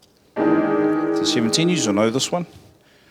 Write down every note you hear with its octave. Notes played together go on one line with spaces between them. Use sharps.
D#3 E3 G#3 D4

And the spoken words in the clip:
to 17. You should know this one.